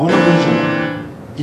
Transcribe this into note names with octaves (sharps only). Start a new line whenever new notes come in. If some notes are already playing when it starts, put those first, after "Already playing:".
D3 E3 A#3 C4 D4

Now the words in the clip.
вона вижила. І